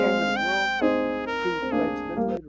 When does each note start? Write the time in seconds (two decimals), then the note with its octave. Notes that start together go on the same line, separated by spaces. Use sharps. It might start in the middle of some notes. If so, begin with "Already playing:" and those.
Already playing: G#3 C4 F5
0.36 G5
0.81 C4 D#4 G#4
1.27 A#4
1.62 C4
1.71 A#3 D4 G#4
2.17 G3 A#3